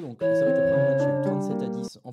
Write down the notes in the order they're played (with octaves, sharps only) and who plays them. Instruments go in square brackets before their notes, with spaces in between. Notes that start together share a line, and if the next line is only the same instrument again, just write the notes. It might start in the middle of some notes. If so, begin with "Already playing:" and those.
[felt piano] E3 [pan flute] C#5
[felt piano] C4
C#3
D4
G3
A#3